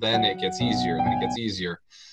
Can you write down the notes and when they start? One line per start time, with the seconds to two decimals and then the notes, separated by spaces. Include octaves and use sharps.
0.13 F#3 F#5
0.60 B1
0.99 G5
1.06 B1 G#5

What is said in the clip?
then it gets easier, and then it gets easier.